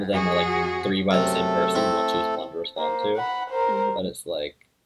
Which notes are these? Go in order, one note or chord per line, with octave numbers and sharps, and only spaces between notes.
F2 F3 F#4 G#4
F#2 C3 A3 A4
C4 E4
A#3 C5
F#5 B5
A#4 C5